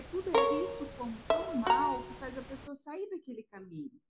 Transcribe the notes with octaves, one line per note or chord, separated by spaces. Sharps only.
A#4 C#5
E5
F#4 A#5